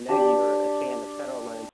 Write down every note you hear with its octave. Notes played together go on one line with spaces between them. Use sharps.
D4 G4 D5